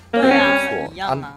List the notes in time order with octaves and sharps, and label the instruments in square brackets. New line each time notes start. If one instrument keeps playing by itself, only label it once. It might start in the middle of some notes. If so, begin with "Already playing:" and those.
[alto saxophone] A#3
C4
C#4